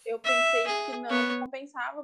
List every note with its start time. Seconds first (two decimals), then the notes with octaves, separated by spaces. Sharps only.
0.25 E5
0.67 G#4
1.10 B3 C#5